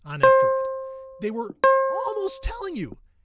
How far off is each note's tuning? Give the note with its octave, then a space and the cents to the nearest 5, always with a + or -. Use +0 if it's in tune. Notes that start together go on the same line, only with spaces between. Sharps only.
C5 +20
C5 +35